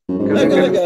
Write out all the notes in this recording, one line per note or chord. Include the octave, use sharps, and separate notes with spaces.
F#2
G#2
G#2
A#2
C#3
F#3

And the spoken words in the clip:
רגע, רגע, לסי...